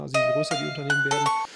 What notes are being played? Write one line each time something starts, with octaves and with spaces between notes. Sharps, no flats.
D#5
F5
F#6
A4
C#6